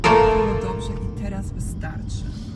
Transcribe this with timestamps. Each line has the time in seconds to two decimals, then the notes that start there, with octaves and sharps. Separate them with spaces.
0.04 A3 A#3 F4 A4 A#4